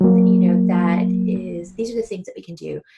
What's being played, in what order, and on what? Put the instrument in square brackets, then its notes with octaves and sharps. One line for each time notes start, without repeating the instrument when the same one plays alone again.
[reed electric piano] F#3 A#3